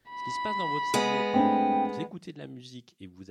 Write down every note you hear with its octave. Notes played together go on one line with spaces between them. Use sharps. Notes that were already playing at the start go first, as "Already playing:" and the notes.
B5
G#3 B3
A3 C4 D4 G5